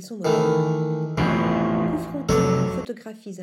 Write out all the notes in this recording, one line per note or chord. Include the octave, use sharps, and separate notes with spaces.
D#3 E3 A3
A1 F2 B2 E3
F1 F#3 A4 C#5 D5